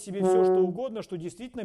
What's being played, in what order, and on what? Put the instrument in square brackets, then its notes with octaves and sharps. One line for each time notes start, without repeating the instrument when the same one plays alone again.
[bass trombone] F#3